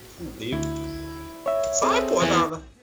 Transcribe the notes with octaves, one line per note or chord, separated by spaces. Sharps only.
D2 E4
C#5 E5
C4 G#4 A4
E2 E3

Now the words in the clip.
Fudeu. Sai, porra, da. da-